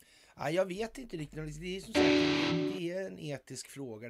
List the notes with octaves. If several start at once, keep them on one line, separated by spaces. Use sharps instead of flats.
E2 A2 D4 F#4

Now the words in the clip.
Ja, jag vet inte riktigt. Det är som sagt det, det är en etisk fråga.